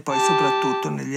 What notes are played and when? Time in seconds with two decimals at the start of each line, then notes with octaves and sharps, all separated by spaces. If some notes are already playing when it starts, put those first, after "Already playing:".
0.11 G4 A5